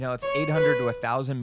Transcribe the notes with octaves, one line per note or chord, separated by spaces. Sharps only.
C#5
B4